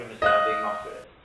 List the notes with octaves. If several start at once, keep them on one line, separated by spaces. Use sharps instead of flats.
D#5 F5 F#6